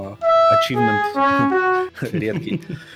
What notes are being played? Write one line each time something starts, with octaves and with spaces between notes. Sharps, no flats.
E5
G#4
C#4
F#4